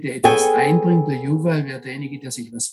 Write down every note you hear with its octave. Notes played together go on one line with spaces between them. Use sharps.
B3 G#4 A4 C#5 G5 G#5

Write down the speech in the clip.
der etwas einbringt. Der Juval wäre derjenige, der sich was